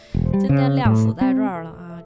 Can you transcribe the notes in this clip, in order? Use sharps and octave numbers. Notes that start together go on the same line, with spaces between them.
E1
G3
C#3
A2
C4